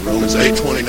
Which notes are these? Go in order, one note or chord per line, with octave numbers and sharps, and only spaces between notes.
E4
A3
A3
A3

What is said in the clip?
Romans 8:29.